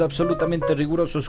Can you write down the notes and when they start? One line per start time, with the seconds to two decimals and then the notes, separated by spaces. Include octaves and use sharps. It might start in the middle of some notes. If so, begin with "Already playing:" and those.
Already playing: C#3
0.22 D5
0.31 D#5
0.39 C5 D5
0.62 B4 C#5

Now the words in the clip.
absolutamente rigurosos